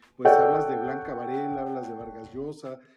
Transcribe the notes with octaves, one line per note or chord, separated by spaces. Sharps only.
A4 C#5 D5 F#5 G5